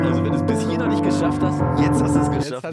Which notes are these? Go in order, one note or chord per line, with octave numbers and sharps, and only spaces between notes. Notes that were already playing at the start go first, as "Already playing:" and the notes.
Already playing: G1 E3
G1
G1
A3
E3
G2
G1
D2
D2
E1
D3
D3
D3